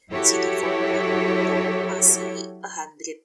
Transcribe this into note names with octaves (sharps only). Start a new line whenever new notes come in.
F#3 E4 F#4 G4 A4 C#5